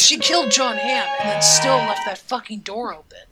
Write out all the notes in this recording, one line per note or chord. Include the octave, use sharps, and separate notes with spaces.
C5 C#5
G#5
A#3 D#5
G5 A#5 B5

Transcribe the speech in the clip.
She killed Jon Hamm and then still left that fucking door open.